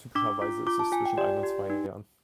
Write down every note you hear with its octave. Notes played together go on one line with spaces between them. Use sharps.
D4 D6
F4
F4 D6
A5
F4 G#5
G5
G4 D5
G4
D#4